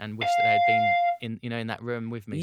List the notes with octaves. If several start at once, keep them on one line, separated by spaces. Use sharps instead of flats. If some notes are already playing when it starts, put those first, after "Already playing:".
F5